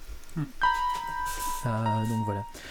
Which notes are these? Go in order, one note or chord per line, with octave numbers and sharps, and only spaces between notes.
A#5 B5 G6
A#5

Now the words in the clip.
Hmm. Euh, donc voilà.